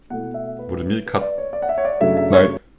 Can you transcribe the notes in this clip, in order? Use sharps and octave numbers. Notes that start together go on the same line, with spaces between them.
B2 A3 E4 F#5
E5
B4
B4
D5
C#5
D5
F#5
E5
C#5
D5
F#2 C#3 F#3 A3 D4 E5
E5
C#5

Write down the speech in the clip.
Wurde mir cut. Nein,